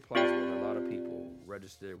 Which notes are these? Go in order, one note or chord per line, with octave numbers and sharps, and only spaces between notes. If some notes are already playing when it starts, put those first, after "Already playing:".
C4 F4 G4 D5 G5